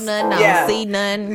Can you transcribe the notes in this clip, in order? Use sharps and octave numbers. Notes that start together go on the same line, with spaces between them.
D3 D#3 B3 E4 C5 D5 G#5 A5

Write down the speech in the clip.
know none, yeah, see none.